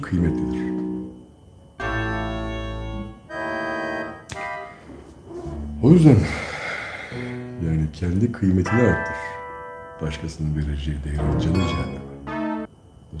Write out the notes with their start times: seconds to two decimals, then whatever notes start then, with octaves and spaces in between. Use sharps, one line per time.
0.16 B1
1.80 A1 A2 F4 G4 A4 C#5
3.30 D#2 A2 D#3 E4 D#5 G6
4.35 G4 D#5 F5 B5
5.46 D2
7.12 B2
8.66 B4 D5 E5 G5 A5
11.18 A1 F#2 A#2 D#3 F3
11.54 F2 B2 F4 C#6 D#7
11.73 C#2
12.27 A3 D#4 A4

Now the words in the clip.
kıymetlidir. O yüzden yani kendi kıymetini arttır. Başkasının vereceği değerin canı cehenneme. O